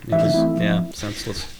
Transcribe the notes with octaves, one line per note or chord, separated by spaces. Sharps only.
E3 E5
A3 C4 E4
F3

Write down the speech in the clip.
It was yeah, senseless.